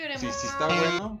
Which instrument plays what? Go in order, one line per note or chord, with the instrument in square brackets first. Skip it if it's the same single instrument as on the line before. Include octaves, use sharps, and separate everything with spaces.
[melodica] C#5
C#4
[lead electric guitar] F3 [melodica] F5